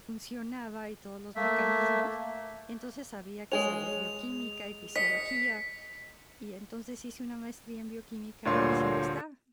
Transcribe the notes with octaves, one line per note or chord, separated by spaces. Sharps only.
A3 A#3 E5
G#3 G#4 C#5 F7
D#5 B6 C#7
D2 G2 A#2 D3 C#5 C6